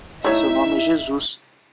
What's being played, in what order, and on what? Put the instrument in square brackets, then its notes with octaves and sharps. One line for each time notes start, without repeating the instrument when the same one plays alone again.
[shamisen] A3 C#5 [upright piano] D#4 [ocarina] E4 [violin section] E5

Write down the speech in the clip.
Seu nome é Jesus,